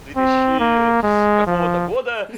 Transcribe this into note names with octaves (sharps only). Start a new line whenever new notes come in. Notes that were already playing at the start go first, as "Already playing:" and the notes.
C4
A#3
G#3
F3